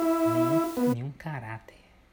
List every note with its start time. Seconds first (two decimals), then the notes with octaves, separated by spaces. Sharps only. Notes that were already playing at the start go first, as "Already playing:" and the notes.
Already playing: E4
0.77 B3